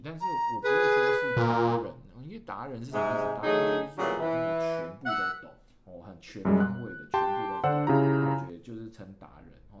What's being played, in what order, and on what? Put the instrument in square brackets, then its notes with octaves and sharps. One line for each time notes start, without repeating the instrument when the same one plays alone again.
[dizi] A#5
[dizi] G#4 [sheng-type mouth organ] B4
[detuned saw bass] A#2 [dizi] A#4
[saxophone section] G#2 C3 G#3
A2 F#3 A3 D#4 G#4
A#2 D#3 E3 F#3 G3 G#4
E3
E5 F#5
[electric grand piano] F#2 G3 G#3
F#6
G4 G5 A5 C6
D3 D4 C5 F#5 E6
C#3 E4 F4 G4 A#5